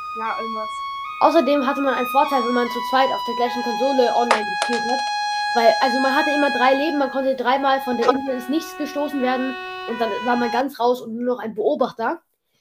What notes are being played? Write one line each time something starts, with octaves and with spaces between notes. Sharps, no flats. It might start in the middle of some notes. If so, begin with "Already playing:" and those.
Already playing: D#6
C#6
D#6
D#6
C#6
B5
G#5
G#5
G#5
F#4
F#4
B4
G#5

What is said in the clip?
Ja, irgendwas. Außerdem hatte man einen Vorteil, wenn man zu zweit auf der gleichen Konsole online gespielt hat. Weil, also man hatte immer drei Leben, man konnte dreimal von der Insel ins Nichts gestoßen werden und dann war man ganz raus und nur noch ein Beobachter.